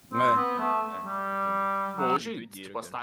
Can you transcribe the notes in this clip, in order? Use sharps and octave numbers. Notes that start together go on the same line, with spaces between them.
C4
B3
A3
G3
F#3